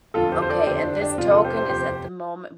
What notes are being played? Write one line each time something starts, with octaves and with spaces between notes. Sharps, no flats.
F2 D3 F4 A4
G4 C5
C5
A4 D5
F2 D3 G4 C5
D4
D4 G4
F2 C3 F4
F4 A4
G4 C5
G4 C5
F2 C3 G4 C5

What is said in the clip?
okay, and this token is at the moment.